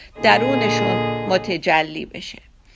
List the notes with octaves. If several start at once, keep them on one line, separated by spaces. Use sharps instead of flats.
A#2 D3 G#4 D#5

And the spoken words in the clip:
درونشون متجلی بشه.